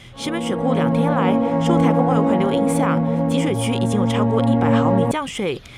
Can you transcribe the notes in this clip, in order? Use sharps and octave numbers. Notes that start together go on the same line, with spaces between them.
E3 A#3 C#4
A#2 A#3 C#4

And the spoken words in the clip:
石门水库两天来受台风外围环流影响，集水区已经有超过一百毫米降水。